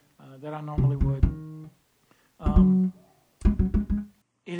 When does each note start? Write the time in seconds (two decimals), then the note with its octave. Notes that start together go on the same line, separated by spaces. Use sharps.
0.78 C3
1.01 C#3
1.23 D#3
2.46 G#3
2.56 F#3
3.45 G#3
3.59 F#3
3.74 G#3
3.90 G#3